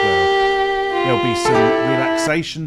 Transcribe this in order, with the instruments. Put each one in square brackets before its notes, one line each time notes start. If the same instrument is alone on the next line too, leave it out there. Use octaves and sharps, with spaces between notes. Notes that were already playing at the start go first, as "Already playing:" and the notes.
Already playing: [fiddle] G4 [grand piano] A#4
[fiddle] F4
[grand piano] A4
[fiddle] E4 [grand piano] G4